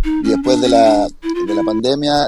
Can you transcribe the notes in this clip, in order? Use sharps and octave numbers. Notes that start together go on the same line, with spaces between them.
D#4
C#4
D4
C#4
D4
E4
F4
E4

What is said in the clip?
y después de la, de la pandemia,